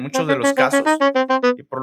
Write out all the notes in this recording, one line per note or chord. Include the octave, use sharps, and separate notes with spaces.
C4
C#4
C#4
C4
C#4
D#4
C#4
C4
C4
B3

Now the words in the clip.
muchos de los casos. Y por